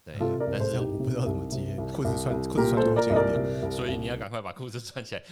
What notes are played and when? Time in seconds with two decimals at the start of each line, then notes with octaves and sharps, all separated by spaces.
0.20 C3 F4 A4
0.40 A#4 D5
0.47 C2
0.60 A4 C5
0.73 C2
0.79 D#4 G4
1.00 C3
1.26 C2
1.52 C3
1.78 C2
2.05 C2
2.31 C2
2.57 A#2 G4 A#4
2.77 A4 C5
2.83 A#2
2.96 A#4 D5
3.10 C2 D#5
3.16 A#4 D5
3.36 C3
3.63 C2
3.89 C2